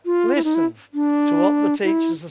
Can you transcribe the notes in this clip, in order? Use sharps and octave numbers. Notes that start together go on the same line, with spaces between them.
F4
E4
D#4
E4
D4
E4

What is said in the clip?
listen to what the teachers are